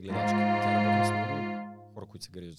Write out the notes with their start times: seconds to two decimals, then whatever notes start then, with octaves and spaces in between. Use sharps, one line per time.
0.11 G#2 F4